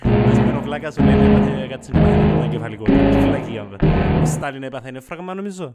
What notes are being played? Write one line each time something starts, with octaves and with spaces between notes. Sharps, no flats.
C2 A#2 G#3
F1 D#2 C#3 G#3
F1 D#2 D#3 G#3
G#1 G#2 G3 C#4
F1 D#2 D#3 G3